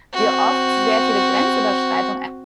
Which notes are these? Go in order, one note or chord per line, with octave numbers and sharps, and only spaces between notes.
C4 F#4